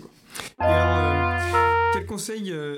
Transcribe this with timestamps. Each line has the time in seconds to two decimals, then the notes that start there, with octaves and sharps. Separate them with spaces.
0.61 F2 B3 F4 D#5
1.54 A#4 E6